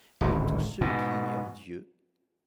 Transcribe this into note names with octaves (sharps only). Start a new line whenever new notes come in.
D1 G#1 C#2
G#2 B2